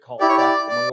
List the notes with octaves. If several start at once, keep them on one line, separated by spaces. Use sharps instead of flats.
E4 G4 D5
C#5
D5
D5